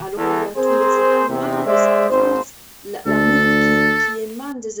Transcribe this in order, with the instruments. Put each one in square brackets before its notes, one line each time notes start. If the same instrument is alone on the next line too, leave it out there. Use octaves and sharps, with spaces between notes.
[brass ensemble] E2 E3 A4
C4 G#4 A#4 C5
E2 C3
G#3 C5 D5 E5
G#1 C5
[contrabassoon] D2 [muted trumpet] A4